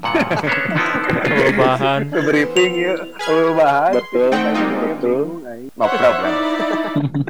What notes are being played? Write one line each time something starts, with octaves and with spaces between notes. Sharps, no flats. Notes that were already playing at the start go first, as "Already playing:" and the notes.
G2 A#2 F#5
B3 C#4 D4 A4 C#5 E5
D3 D#3 F3 B3 D#4 E4
C#4 F4
E3
B3 E4 C5
F7
A4
G#4 B4 F6 G#6
C6
A3 C4 D#4 F#5 G5
G3 G#3 A#3 C4 D#4 F4
C5 C#5 E5 F#5
D#4 E4 D5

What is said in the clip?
Oh, bahan. tuh briefing ya oh bahan Betul, tanya BM betul. bingung aing. No problem.